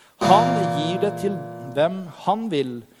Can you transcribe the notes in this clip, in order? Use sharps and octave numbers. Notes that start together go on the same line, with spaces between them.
A#2 E3 A#3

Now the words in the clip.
han gir det til hvem han vil,